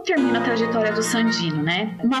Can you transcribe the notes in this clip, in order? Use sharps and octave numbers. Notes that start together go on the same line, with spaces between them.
A#1 A#2 F3 A#3 C#4 B4
B4
D#5
C#5
D#5
F#4
F4
D#4
D#4
A#4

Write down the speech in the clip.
termina a trajetória do Sandino? Né? Uma